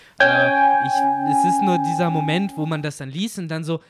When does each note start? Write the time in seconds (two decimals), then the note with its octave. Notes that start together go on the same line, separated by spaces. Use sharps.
0.20 C#4 G5 G#5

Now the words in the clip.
Äh, ich, es ist nur dieser Moment, wo man das dann liest und dann so,